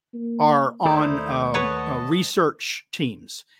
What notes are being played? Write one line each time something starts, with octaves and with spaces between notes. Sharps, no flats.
A#3
D#2 A3 D#4 E4 A4 C5 D5
B4 C#5 D#5 F#5 A5